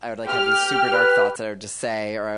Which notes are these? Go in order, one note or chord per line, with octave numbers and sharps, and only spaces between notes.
G4 F6
B4